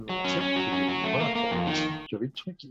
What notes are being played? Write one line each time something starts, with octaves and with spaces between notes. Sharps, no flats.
F#3
C#4
C#4
F#3
C#4
F#3
A3
A#3
A#3
F2
D#3